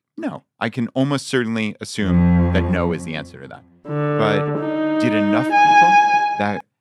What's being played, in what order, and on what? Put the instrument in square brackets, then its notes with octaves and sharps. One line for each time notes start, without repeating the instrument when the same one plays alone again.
[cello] F2 F3
[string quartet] D3
D#4
G#5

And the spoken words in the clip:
No, I can almost certainly assume that no is the answer to that. But did enough people that